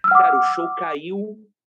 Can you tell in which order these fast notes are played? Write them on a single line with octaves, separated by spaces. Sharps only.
E6 F6 F#5 D6